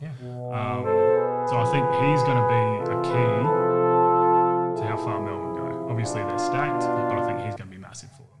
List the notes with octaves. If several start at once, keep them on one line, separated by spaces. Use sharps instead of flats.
B2
B2 A4 C5
G#4 B4
C3 F3
B2
C3 E3 F4 A4
G#4 B4
C3 F3 F4 A4
C3 F3
B2 E4 G#4
C3 F3
B2 D4 F4
B2